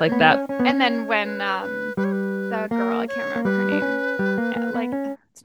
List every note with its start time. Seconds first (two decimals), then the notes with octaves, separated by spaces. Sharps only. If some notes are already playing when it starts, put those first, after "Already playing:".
Already playing: C#5
0.12 B3
0.31 C#4
0.49 C#4 C#5
0.60 B3
0.69 C#4
1.23 B4
1.60 B4
1.97 G3 B4
2.04 C#5
2.12 B4
2.71 A#3 A#4
3.08 C#5
3.36 A#3
3.44 G3 B4
3.72 D4
3.82 C#4
4.19 G3
4.38 A#3
4.56 A#3
4.74 B3
4.92 C#4